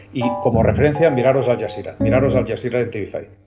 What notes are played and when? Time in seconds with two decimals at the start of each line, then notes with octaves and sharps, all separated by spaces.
0.21 D5 G5 G#5 B5
0.54 E2 G#2 C#3 F#3 G#3 A3
0.95 C5 F#5 G#5
2.00 C2 A2 G#3 C4 C#4 C#5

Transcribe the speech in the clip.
Y como referencia, miraros al Jazeera. Miraros al Jazeera de TVFi.